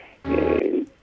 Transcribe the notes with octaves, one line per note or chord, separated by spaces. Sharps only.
D#2 D#3 C#4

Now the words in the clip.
E,